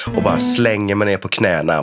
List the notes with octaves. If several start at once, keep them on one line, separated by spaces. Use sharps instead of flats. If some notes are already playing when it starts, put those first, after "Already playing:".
A#2
A3
E3
B3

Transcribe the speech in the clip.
Och bara slänger mig ner på knäna.